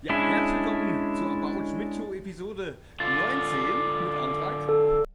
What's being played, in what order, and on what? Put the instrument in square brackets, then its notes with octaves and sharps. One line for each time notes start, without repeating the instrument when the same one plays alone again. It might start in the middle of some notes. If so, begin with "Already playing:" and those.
[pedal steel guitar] G#3 C#4 D4 E4
[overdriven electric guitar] D3 F4 [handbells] A6
[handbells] A4